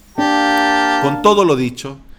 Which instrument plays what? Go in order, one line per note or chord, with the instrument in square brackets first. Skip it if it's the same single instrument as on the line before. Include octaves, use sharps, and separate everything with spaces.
[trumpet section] A#3 F5 A5 [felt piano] D4 [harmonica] G4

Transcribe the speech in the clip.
Con todo lo dicho,